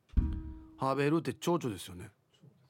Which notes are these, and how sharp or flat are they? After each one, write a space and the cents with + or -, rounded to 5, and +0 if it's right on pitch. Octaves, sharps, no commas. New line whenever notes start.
D#4 +40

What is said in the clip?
ハーベルって蝶々ですよね。